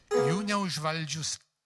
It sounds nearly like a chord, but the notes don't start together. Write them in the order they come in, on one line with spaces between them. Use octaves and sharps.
G#4 B3 A#3